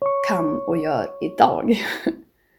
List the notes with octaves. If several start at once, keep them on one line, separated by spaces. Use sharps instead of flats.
C#5 C#6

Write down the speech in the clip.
kan och gör idag.